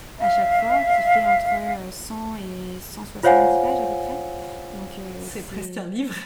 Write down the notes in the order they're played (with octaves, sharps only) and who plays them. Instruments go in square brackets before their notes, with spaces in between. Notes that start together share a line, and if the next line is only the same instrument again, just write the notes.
[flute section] E5 F5
[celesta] F4 C5 C#5 F5 F#5 G#5